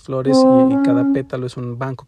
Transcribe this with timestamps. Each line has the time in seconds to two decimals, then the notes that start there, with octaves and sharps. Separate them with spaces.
0.26 C4
0.69 C#4